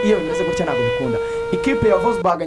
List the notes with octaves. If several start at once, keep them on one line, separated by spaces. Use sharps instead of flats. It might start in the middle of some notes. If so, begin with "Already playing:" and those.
Already playing: B4
B4
B4
A#4